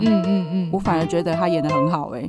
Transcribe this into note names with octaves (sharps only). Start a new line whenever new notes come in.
E4
A#4
D#3
G4
E4
C5